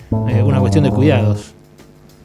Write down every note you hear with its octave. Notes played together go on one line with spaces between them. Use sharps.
A2
G#2
G2
G2
G2
G#2
G#2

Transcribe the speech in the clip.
eh, una cuestión de cuidados.